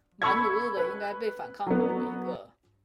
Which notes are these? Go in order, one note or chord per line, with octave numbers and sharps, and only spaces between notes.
B5 C#6 E6 G#6
B4
F#3 B3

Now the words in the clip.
完犊子的应该被反抗的这么一个